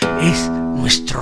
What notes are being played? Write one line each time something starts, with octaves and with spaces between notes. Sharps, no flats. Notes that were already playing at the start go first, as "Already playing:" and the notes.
E2